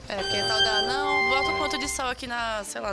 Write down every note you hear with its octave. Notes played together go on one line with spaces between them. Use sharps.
G4 G6
C6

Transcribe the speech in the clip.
É, porque é tal da, não, bota o quanto de sal aqui na, sei lá,